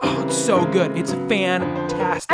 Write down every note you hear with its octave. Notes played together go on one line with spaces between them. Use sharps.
C#3 E3 G3 C4 C5
A#4
B4
C#3 E3 G#3 C4 A#4
C#3 F#3 B3
F2 D3 F3
C5
B4
A#4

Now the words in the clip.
Oh, it's so good. It's fantastic.